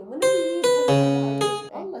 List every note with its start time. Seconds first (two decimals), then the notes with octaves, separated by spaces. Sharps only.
0.22 C5
0.64 B4
0.88 C#3
1.41 G#4